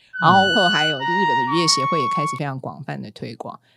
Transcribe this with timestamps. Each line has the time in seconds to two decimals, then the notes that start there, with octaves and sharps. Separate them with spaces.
0.16 F#6
1.01 A#5
1.50 C#6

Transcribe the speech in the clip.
然后后还有日本的渔业协会也开始非常广泛的推广。